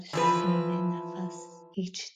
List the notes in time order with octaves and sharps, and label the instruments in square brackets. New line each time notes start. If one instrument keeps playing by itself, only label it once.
[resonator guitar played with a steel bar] E3 F3 B4